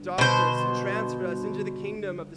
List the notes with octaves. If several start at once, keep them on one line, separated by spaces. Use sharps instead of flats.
B2 C5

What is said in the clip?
darkness and transferred us into the kingdom of the